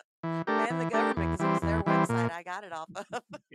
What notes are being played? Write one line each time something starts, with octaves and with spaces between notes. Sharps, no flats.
E3
A3 D4 G4 A#4
E3
A3 D4 G4 A#4
E2
E3 G3 C4
E2
E3 G3 C4
A#2